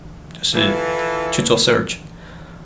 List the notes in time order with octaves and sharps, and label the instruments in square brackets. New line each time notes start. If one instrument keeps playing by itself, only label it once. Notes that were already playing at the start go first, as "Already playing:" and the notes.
[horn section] E3 F4 A4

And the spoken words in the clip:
就是 去做 search。